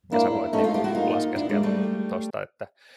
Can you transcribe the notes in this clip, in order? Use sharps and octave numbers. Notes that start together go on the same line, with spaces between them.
A#3 D4 E4
A3 C#4 D#4
D#4 F4
F4 G4
E4 F#4
A#3 D#4 F4
D4 E4
G#3 A#3
G3 A3